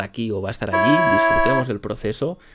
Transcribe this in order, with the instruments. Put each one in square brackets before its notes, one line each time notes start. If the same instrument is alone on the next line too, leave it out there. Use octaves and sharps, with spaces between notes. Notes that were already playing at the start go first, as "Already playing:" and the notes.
[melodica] E4 C#5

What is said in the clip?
aquí o va a estar allí. Disfrutemos del proceso,